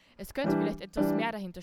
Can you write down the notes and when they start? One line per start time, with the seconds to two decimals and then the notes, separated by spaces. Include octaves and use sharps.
0.44 E3 G3 D4
0.97 E3 G3 D4